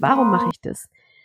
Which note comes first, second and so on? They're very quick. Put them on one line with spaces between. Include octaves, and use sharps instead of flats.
B3 C5 B4 A#3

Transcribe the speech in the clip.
Warum mache ich das?